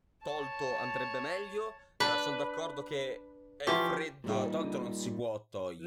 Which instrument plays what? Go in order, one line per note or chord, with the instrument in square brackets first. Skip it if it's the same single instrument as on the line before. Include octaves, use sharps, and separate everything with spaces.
[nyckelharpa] C#5 A5
[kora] D4 [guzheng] B4
[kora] E3 F3 C#4 [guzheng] G4
[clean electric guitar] A#2 G3 D#4